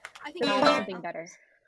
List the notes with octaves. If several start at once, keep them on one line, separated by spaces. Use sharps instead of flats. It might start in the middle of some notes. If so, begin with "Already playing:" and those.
G3 C#4
F#2 C4 D4 D5 E5